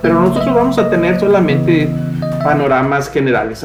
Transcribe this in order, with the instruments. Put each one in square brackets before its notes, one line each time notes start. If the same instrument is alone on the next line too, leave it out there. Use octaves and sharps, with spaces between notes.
[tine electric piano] C#3 F#3 A#3 E5
D#5
E5
D#5
C#3 E3 B3
D#5
E5